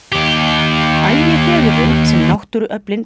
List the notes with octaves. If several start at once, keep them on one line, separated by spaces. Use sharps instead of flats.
D#2 G4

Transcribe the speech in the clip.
Ægi fegurðin sem náttúruöflin